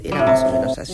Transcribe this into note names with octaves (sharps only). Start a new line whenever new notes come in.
G3
A2
C3